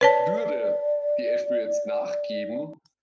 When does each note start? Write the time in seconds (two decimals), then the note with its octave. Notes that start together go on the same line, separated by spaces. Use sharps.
0.01 B4 C#5 D5 A5